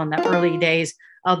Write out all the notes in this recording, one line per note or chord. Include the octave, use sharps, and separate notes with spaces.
F4
A#4
F4